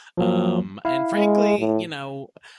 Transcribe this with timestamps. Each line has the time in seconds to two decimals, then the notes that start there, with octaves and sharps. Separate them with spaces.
0.17 F3 F#3 A#3
0.85 E4 F5
1.15 G#3
1.59 A2